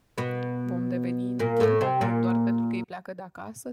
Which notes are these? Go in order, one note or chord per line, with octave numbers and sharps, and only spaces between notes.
B2 B3
A#2 A#3
A2 A3
C3 C4
A#2 A#3